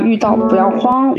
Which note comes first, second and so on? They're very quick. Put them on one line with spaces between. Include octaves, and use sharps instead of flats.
A3 A#3 A4 F#4 C#5